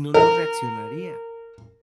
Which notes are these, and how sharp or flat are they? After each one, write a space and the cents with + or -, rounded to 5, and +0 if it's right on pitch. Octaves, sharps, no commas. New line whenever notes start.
A#4 -20